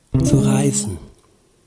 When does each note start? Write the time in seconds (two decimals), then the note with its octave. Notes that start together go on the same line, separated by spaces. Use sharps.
0.14 C3
0.20 E3
0.26 D4
0.33 C#3
0.39 G#3